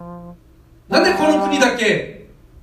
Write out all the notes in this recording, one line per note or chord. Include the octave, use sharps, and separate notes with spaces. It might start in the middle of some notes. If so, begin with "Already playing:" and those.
Already playing: F3
G3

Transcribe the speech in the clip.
なんでこの国だけ